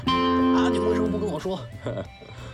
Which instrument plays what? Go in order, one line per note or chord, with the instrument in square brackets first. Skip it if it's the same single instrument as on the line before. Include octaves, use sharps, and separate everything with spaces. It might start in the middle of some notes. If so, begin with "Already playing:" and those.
[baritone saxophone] F2 [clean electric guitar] C4 C6